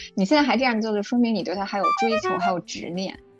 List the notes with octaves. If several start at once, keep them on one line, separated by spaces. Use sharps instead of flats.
D6
G5
D#5
F#4
F5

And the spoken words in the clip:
你现在还这样做，就说明你对他还有追求，还有执念。